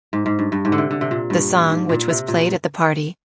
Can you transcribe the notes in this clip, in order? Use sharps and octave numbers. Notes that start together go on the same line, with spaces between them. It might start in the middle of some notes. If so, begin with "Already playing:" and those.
G#2
G#2
G2
G2
G#2
D3
C3
D3
C3
A#2
G2
G#2
A#2
C3
A#2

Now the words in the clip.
The song which was played at the party